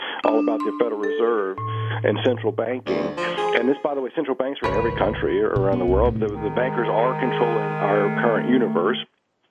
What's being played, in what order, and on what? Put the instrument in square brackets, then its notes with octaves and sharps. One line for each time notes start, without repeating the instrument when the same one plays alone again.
[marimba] D4
C6
A4
A2
[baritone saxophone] D2
F3
G#4
[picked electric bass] G#1 C#2 [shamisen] A#4 C#5 [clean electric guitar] B4
[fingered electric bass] B2
B3
C2
A2
[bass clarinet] D#3 [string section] G#3
[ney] A3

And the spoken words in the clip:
all about the Federal Reserve and central banking. And this, by the way, central banks are in every country around the world. The, the bankers are controlling our current universe.